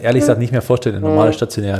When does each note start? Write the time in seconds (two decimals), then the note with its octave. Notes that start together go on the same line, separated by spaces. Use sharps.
0.17 D4
1.03 D#3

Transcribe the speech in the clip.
ehrlich gesagt nicht mehr vorstellen, in normale stationäre